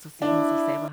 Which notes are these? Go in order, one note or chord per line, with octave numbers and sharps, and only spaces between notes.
D4 E4